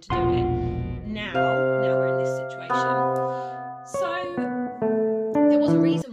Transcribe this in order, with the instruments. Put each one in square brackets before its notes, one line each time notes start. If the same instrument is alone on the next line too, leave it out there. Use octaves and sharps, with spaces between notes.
[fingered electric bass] E1 A#1 [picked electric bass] B2 [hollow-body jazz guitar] F4 F#5 C6
[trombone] C3 [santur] F5
[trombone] C3 [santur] B3
[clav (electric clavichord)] C#5
B3
A3
D4
E3